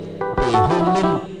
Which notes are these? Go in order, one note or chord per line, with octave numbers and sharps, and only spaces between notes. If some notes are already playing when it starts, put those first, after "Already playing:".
Already playing: G2 E3 G3
G4 B4
G4 B4
F#4 A4
E4 G4
E4
F#4
E4 G4